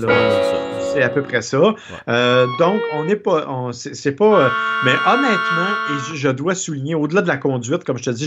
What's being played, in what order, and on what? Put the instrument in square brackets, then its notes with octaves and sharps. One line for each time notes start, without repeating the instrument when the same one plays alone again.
[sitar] A2 F#3 C#4 [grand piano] B4 F6 C#7
[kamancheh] C#6
A#4
[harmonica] A3 C#6 F6